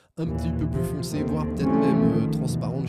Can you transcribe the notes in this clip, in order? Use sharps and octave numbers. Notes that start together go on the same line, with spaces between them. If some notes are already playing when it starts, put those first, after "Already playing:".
D#2 A#2 E3
C3 F3
D#2 D3 D#3 A3 C4
E3 F3 G3 A3 C4 C#4
C#2 D#3 F3
E2 B2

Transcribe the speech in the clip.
un petit peu plus foncée, voire peut-être même euh, transparente.